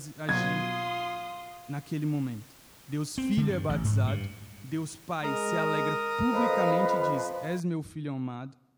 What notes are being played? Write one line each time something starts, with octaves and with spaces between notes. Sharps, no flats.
B2 F#3 F4 C6 D#6 G#6
C4
D3
G2
A1
G#2
G2
G#3 A#4 A#5 D#6
F2 F3 B4 D#5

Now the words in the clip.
agir naquele momento. Deus Filho é batizado, Deus Pai se alegra publicamente e diz: És meu filho amado,